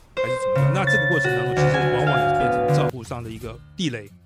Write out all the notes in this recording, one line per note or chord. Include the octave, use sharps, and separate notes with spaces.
C5
C#3
A6
F#4
D2
G#5
F5
B3
D3